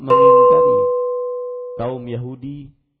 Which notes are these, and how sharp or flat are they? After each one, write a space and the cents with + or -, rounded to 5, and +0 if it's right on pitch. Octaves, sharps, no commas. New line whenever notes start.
B4 +0 C6 +0